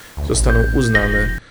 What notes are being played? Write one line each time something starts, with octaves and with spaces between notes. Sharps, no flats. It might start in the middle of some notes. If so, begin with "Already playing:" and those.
D2
A1
G6
F1 A#6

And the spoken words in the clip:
zostaną uznane